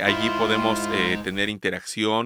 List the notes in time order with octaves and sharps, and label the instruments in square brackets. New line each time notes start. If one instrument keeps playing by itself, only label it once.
[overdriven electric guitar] G#2 C5 [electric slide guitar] E4 [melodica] F4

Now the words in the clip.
allí podemos eh, tener interacción